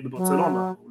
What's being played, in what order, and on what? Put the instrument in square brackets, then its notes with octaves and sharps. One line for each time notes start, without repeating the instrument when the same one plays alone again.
[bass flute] F#3